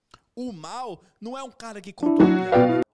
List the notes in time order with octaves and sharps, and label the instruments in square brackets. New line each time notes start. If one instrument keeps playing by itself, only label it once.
[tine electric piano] D4 E4
[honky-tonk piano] F#3 F#4
[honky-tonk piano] B2 F5 [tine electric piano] B4 D5 G5
[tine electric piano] E4